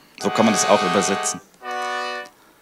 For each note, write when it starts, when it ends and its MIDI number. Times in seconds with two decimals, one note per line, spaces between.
0.21 1.34 56
0.21 1.34 57
0.21 1.34 67
0.21 1.34 68
0.21 1.34 75
0.21 1.34 78
1.63 2.21 59
1.63 2.21 66
1.63 2.21 74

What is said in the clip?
So kann man das auch übersetzen.